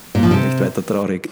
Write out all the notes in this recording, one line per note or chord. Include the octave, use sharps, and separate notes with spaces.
A#2
F3
C3